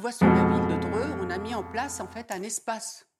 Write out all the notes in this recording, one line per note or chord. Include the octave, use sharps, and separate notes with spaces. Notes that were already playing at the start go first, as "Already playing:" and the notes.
F2 G#2 B2